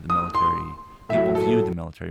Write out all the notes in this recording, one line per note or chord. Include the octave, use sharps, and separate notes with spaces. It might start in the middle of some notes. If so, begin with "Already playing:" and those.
D#6
C6
A2 F#3 E5
A4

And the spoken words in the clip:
the military people viewed the military